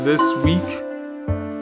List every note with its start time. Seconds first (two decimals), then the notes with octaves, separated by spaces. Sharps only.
0.18 C#4 E4 C5 C6
0.63 C#4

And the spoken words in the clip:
this week.